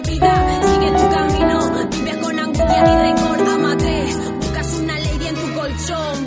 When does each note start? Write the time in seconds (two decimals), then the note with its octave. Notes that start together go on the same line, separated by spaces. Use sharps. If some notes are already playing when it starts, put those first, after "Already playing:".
0.22 E3 F#4 F#5
0.41 D4
0.61 G3 G4 G5
0.82 A2
0.95 F#5
1.01 F#3 G4 G5
1.21 D4
1.40 B3 E4 E5
1.60 C#3
1.80 G3
2.00 A2
2.19 B3
2.40 A2
2.59 E3 E5
2.70 F#5
2.79 A2 E4 E5
2.99 B3
3.19 A2
3.39 B3 G4 G5
3.59 E3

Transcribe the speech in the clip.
vida. Sigue tu camino, vives con angustia y rencor, amate. Buscas una ley en tu colchón,